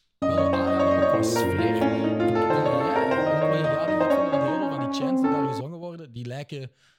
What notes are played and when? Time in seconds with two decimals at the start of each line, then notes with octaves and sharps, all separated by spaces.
0.22 F#2 D#5
0.38 C#5
0.53 C5
0.67 D#5
0.80 C#5
0.91 D#5
1.02 C#5
1.13 A2 C5
1.28 A#2
1.36 A#4
1.43 F#2
1.58 A2 F4
1.81 C#4
2.04 D#4
2.20 F4
2.35 A4
2.50 D#3 C5
2.66 C#5
2.73 C#3
2.80 A4
2.95 C3 A#4
3.11 C5
3.18 D#3
3.26 D#5
3.41 D#3 C#5
3.64 D#5
3.88 D#4 D#5
4.00 C5
4.10 C#4 C#5
4.32 C#4 C#5
4.48 D#4
4.63 C#4
4.78 C#4
5.01 C4
5.24 C#4 A4